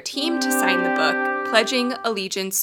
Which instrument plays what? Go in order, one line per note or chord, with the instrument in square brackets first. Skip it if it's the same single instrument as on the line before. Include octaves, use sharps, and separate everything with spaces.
[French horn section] C4 D4 [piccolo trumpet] G4